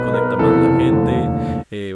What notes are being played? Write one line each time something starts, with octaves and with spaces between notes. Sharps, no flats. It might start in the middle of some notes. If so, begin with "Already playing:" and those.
Already playing: B1 B2 B4
A#4
F#1 E2 C3 A4
F1 D#2 D3